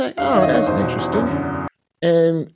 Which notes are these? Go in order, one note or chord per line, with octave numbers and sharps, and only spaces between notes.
G2 F5
D#3 E5
D#5
G2 C#5
E2 C5
B2
C5
E2
F#2
D3